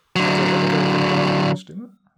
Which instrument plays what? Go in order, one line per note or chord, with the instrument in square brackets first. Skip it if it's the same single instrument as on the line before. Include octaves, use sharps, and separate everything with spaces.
[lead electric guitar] D3 F#3